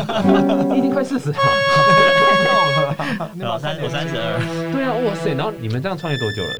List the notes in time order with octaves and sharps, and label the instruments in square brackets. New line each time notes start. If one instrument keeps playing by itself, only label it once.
[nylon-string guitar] G3 B3 C#4 F#4 G4
[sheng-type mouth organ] C#5 C#6
[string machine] E3
A6